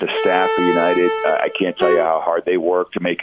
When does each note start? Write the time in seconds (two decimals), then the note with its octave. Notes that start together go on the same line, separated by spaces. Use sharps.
0.13 A4
1.79 F#4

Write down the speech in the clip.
The staff of United, uh, I can't tell you how hard they worked to make